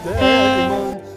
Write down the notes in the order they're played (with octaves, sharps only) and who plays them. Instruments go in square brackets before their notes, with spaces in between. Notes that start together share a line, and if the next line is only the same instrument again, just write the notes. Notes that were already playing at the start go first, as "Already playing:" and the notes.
[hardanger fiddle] C4